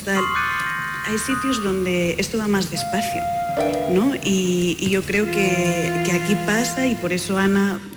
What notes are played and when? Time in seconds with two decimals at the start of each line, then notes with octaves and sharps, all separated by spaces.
0.14 C6 C#6 D#6 F6 C7 F#7
0.35 D6 F#6 G6 A6 C#7 D#7
0.67 A#6
1.30 D#6 F#6
2.74 F5
3.57 D4 A#4 B4 D5 E5 G5
5.20 E3 F4 F5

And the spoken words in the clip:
tal. Hay sitios donde esto va más despacio, ¿no? Y, yo creo que, que aquí pasa y por eso Ana